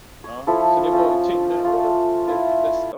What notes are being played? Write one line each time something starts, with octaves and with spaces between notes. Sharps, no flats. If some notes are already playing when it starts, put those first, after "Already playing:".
C#5
F3 E4 A4
C#4 F4 C5 D#5
A3 F4
E4 F4 B4